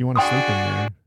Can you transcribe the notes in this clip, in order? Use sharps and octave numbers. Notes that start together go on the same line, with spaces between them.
D4 F#4 G#4 G5 C6 D#6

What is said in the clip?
you want to sleep in there